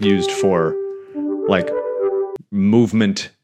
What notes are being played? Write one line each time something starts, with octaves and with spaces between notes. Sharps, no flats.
G4
D4
G4
A4
D5
B4
G4